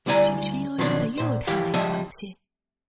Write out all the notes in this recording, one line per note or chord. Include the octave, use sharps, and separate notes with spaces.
D2 G3 E4 D5 G#5 A#5
B2 D#3 F3 F#3 D4 D5
A#2 C5
E3 E4 G4 F5
C#2 F3 G3 D#5 E5 A5